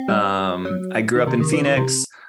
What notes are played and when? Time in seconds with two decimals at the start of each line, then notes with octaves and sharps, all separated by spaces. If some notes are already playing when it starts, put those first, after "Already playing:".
Already playing: C4
0.08 G3
0.65 F#3
1.15 D#3
1.27 C3
1.40 D#3
1.53 E3
1.66 D#3
1.77 C3